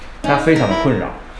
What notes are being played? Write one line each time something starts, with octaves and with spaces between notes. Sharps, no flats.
C#4 D#4
A#4
E4